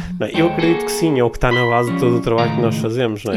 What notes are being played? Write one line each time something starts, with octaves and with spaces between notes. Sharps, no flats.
D#2 G#3 A4 C5 C#5 G5
A#3 F#4 G#4 A4
B5 C6
F3 G3 C#4
C#2 A2 D#3 D#5 F5 A#5